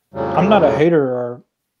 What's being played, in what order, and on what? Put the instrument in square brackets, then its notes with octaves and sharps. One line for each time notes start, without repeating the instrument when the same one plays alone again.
[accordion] F2 A2 C#3 F#3 G3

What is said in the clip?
I'm not a hater or